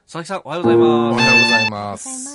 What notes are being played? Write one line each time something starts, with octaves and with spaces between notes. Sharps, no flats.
A#2
A5